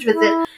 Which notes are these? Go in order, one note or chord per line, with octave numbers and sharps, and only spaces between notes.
E4